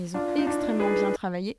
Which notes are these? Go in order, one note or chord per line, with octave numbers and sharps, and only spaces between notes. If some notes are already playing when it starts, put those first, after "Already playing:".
D4 F4
D#4
D4
G#4 B4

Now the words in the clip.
Ils ont extrêmement bien travaillé.